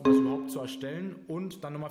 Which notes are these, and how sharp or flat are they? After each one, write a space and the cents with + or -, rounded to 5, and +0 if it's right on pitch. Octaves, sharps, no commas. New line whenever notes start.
C4 +30 G#4 +0